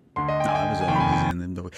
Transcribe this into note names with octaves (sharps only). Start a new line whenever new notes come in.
D2 D3 C6
D#5
G5
G#5
G5
G#5
F1 D#2 D#3 G5
B5
G#5
G5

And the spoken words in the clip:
Ja, eben, so lange sind sie nicht mehr da.